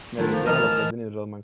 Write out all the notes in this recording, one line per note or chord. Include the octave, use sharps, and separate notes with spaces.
D#3 A3 B3 D4 E4 F4
F3 A#3
E3 A#4 D#5 A5 F6